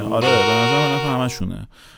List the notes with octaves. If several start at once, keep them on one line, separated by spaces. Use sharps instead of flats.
F#4 A#4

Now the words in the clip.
آره به نظر به نفع همشونه.